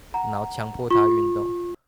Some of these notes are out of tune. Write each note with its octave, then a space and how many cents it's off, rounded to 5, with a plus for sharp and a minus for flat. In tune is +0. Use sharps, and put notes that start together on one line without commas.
F#5 +0 A#5 +0
F4 +0 C#6 -35